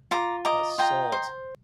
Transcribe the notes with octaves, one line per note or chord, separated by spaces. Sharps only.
F4 A#5 D6
D#5 A#5 D6
F4 G5 A#5
C5